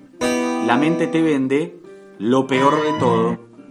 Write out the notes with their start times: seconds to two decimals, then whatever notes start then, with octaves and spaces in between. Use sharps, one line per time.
0.21 B3 E4 G4 B4 D#5 G5
2.52 D#3 D#4 B5
2.95 F2 A#2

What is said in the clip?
la mente te vende lo peor de todo